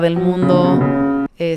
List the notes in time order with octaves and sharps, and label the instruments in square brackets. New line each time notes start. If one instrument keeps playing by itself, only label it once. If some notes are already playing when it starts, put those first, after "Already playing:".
[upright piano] F#3
C#3
D3
C#3
B2
C#3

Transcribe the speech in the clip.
del mundo, eh,